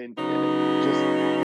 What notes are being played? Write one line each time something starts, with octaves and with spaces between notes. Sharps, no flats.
C#3 F#3 B3 D#4